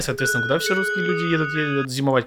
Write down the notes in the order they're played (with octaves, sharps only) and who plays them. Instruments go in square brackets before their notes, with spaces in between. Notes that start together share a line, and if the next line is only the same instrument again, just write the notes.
[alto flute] G#4
[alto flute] A4 [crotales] F#6
[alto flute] G#4 [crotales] C#7 F#7
[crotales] D#6
G#6 D#7 F#7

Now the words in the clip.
Соответственно, куда все русские люди едут, едут зимовать?